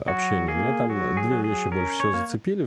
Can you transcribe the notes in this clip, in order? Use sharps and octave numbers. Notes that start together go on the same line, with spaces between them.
F#3 F#4
A#3 G#4
F#3 F#4
G#4
F#3
G#4
C#4 A#4
C#5
A#3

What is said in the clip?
общения. Мне там две вещи больше всего зацепили.